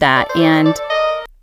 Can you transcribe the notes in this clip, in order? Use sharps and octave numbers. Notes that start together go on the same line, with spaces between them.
A4 D5
C5
D5
D5
A#4 D#5